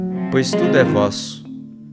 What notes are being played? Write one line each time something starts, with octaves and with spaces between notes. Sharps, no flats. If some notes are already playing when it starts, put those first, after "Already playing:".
Already playing: F#3
C3 F3 C4
C3 F#3 G#3 C4 F4
G#3
F3
D#3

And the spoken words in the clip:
pois tudo é vosso.